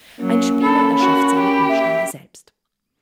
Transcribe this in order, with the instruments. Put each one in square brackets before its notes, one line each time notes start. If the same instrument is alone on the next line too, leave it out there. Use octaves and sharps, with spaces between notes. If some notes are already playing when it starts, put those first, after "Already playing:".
[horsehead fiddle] F#3 [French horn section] A#3 C#4
[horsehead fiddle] A4 [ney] B5
[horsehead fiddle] F#4
G4
[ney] E5